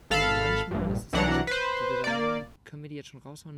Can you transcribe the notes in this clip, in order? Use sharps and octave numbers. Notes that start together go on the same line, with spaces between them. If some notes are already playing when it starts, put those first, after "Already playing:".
G#1 A4 F5 A5 B5
A#1 G2
C2 E3 F#3 D4 F#5 A#5
B4 C5
A#3 D5